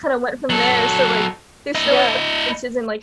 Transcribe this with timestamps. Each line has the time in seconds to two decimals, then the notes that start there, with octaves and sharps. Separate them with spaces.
0.50 F#3 A4
1.75 E4 D#5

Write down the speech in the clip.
kind of went from there. So like, there's still Yeah. differences in like